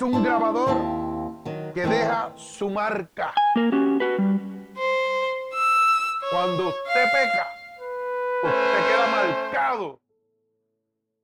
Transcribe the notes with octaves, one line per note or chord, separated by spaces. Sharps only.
D4 E4 C5 A5
D#2 C4 E4 F5 A5
D#3 F#3
D#3 E3 A3 C4
G#5
A#3 A#4
C#4 F#4 G4
F#4 B4
G3
C5
E6
C#5
F5
B4
A3 C#4 C5